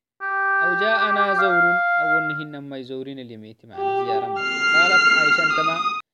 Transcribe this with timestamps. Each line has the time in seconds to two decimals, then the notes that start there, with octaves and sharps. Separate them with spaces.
0.22 G4
1.39 F5
3.75 G4
4.41 F6 C7
5.53 D#6